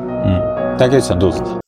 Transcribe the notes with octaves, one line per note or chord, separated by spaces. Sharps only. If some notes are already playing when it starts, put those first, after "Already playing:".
Already playing: B1 B2 F#3 E5
D#5
D#5
B1 B2 F#3 C#5
A#1 A#2 F#3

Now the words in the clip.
うん。竹内さんどうぞ。た。